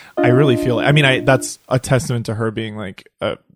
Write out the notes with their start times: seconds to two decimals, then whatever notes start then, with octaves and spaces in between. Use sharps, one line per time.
0.17 D4 F4 D#5